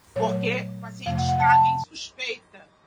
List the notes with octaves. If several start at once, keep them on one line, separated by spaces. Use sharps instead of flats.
A#2 F#3 A3 C#5
F2 C3 F3 A3 F5
F#5
F#5
A5
A5